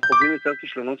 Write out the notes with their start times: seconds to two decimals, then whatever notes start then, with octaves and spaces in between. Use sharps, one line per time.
0.03 G6
0.12 D6
0.22 B6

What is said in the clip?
חווים יותר כישלונות